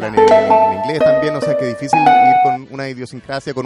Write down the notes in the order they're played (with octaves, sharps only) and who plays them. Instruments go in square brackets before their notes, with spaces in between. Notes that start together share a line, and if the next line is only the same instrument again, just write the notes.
[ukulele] A4
E5
A5
D#5
D5
G#5
F#5